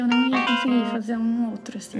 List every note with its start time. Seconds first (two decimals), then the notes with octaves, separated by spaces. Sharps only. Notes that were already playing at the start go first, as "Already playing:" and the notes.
0.12 A#4
0.33 G#3 F#4 G4
0.47 B4 C5 F5
0.68 G#3 A#3